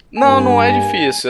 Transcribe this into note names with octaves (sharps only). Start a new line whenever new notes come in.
G2 G3 A#3 G#5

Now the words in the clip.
Não, não é difícil.